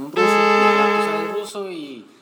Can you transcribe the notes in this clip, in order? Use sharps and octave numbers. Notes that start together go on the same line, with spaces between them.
G#3 A4